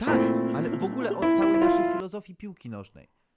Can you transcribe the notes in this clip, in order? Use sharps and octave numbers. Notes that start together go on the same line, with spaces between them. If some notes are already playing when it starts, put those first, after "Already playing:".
A#2 A3 C4 E4
E4
E4
E4
F4